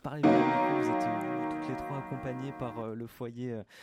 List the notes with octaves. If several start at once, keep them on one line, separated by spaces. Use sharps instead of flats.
D#3 F#3 A#3 B3 D#4